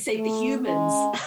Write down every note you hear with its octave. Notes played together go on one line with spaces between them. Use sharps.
A3
G#3 C#4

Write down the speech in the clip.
Save the Humans"?